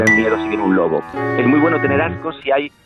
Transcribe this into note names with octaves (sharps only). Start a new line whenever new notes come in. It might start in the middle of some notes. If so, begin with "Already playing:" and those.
E2 E4 B6
A#2 C#4 F#4 G#4